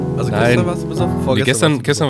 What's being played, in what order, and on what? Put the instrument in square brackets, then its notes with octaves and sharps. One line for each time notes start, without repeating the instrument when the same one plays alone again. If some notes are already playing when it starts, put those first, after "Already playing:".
Already playing: [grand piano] E1 E2 C#3 F#3 B3
C#2 C#3 E3
E2 B2 F#3